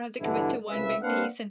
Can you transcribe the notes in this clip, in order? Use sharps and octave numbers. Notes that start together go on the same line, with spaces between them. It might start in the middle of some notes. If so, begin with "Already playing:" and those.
G2 B2 D3 E3 E4
C2 C#3 B4 E5
A#3 C4 D4 B4 F5 F#5